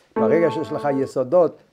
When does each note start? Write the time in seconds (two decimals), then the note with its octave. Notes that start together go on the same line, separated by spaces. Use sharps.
0.16 A3